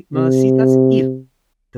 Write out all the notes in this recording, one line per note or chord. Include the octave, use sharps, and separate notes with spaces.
C3